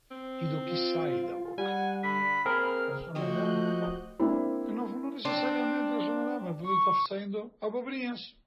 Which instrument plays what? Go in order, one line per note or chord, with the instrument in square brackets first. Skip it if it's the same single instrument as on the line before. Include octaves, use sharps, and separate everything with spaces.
[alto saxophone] C4
[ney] F4
[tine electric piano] G3 [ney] F#5 [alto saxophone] G#5
[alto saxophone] D3 [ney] B5 [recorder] B6
[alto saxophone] A#3 [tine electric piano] C4 G#4 A#4 [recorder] F6
[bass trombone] F3 [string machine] A3 F#6 G6 [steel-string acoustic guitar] A#3 C4 F#4 [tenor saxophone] D#5
[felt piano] A#3 C4 D4 E4 C5
[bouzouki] C4 D4
[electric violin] C#6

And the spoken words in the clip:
e do que sai da boca. A sonará? Não, não necessariamente a sonará, mas pode estar saindo abobrinhas.